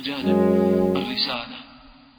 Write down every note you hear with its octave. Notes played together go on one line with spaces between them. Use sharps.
F#2 G#3